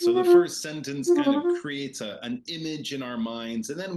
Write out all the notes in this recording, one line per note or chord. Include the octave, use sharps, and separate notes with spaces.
F4
F#4
F4
F4
D4
C#4
D4
F4